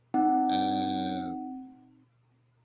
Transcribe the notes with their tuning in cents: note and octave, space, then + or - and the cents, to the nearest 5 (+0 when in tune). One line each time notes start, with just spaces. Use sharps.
C4 +0 D#4 +0 F#5 +15